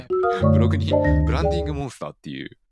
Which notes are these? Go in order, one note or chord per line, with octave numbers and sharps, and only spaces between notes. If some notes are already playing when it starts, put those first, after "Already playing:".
F#4 E6
A#4 F5 D#6 F6
F#2 D3 A3 C#5 D5 C#6
D4 G4 C5 D5 D#5 A5
D2 D#3 D4 A#6
G#4 D5 G5